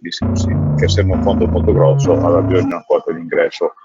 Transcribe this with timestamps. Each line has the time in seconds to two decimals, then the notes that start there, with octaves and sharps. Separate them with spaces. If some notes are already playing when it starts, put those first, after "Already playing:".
0.22 F#2 A3 B3
0.53 D3
0.83 F#2
1.13 E2 A3 B3
1.44 E2
1.74 C#3
2.04 G#2 B3 C#4
2.35 G#2